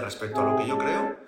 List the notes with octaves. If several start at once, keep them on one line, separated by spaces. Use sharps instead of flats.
C3 G#4
G#3 C#4 A4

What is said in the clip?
respecto a lo que yo creo,